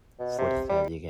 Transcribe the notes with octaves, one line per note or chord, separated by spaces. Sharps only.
B2
C3
G3